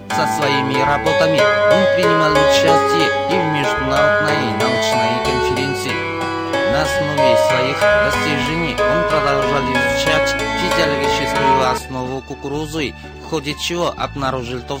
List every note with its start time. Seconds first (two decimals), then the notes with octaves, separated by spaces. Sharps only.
0.10 A2
0.42 A2
0.74 A2
1.06 C#4
1.38 G#3
1.71 C#4
2.03 G#3
2.35 C#4
2.68 G#4
3.00 C#4
3.31 A2
3.64 G#3
3.96 G#3
4.28 A2
4.60 A3
4.92 F#4
5.25 F#4
5.57 F#4
5.89 E3
6.21 F#4
6.53 C#4
6.85 C#4
7.17 D#4
7.50 E3
7.81 G#3
8.13 B3
8.46 B3
8.78 G#3
9.10 G#3
9.42 B3
9.75 C#4
10.06 C#4
10.39 A3
10.71 C#4
11.04 A3
11.35 F#3